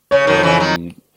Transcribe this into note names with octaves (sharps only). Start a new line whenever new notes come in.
C#3 C#5
B2 D#3
C#3 E3
D#3 F#3